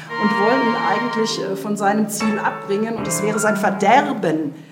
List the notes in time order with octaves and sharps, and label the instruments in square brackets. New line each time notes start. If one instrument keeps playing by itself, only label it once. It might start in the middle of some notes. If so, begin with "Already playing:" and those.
[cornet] A#3 [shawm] A#4 [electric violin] C6
[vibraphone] C#4 F4 G4
[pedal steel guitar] A4 C#5 A5
D3 E3 C5
G3 F6
G#3